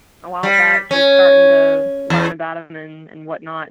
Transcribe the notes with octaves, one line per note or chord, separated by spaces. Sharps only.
G3
C#4
E2